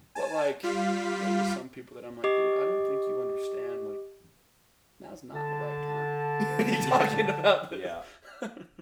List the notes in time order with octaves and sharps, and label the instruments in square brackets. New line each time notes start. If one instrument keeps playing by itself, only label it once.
[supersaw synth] G#5 A5
G3 F4 F5 B6
[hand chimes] G4 D#5 D6
[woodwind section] D3 A5